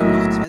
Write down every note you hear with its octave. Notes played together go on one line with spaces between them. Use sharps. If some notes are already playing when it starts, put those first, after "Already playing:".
Already playing: B1 A2 F#3 A#3 D#5 E5